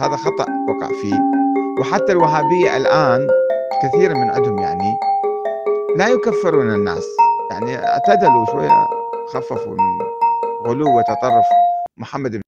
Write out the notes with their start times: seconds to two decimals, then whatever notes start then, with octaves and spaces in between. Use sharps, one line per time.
0.03 E4
0.26 G4
0.47 C#4
0.68 G4
0.90 G4
1.12 C#4
1.33 C#4
1.56 G4
1.77 G4
1.98 C5
2.20 E4
2.42 E4
2.63 G4
2.85 C5
3.07 C5
3.29 C5
3.50 E5
3.71 G5
3.93 G#4
4.15 G5
4.37 G#4
4.58 G5
4.80 G5
5.02 G5
5.24 G#4
5.45 E5
5.66 G#4
5.89 G#4
6.09 G#4
6.32 G#4
6.53 G#4
6.75 G#4
6.96 A#4
7.19 A#5
7.39 A#4
7.62 A#4
7.83 F5
8.04 F5
8.26 A#5
8.48 A#4
8.69 A#5
8.92 A#4
9.13 A#4
9.35 A#4
9.56 A#4
9.79 A#5
10.00 A#4
10.21 A#5
10.43 A#4
10.65 A#4
10.86 F5
11.08 G#5
11.30 F5
11.51 F5